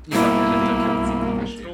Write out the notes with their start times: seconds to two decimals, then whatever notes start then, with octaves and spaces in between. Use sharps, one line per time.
0.13 G2 B2 A#3 E4